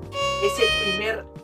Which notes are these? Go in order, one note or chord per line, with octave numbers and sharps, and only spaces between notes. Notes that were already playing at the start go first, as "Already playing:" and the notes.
C#5
D#5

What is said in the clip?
Es el primer